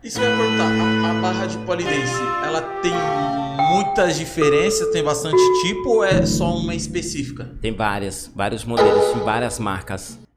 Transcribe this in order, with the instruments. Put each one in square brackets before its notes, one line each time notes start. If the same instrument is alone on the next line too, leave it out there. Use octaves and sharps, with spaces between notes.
[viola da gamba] A2 B4
[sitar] G3 F4
[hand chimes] E6
[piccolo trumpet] G4
[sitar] A3 [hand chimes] F5 C#6
[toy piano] G5
A4
F#4
[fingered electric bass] D#1 D2 E3 F#3
[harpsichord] G#4 A4 B4 D#5 G5